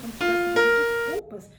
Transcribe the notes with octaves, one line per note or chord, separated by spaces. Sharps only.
F4
A#4